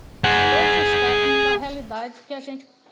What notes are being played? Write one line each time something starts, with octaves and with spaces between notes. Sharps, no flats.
G#4 F#5